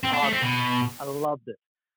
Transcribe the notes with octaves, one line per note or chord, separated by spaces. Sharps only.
C4
D4
A3
C4
B2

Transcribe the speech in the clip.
Awesome. I loved it.